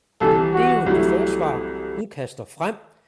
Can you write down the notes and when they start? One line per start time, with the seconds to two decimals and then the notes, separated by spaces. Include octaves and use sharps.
0.21 C2 C3 E3 A4
0.53 F#4
0.86 C2 C3 F#3 A3 E4